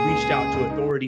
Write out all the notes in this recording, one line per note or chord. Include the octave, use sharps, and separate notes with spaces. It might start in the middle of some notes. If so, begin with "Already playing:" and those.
Already playing: A#2 G#4
C#2
C#3
C#2
C#2
D#4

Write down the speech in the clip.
reached out to authority